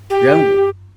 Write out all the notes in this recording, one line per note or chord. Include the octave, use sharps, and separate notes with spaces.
G4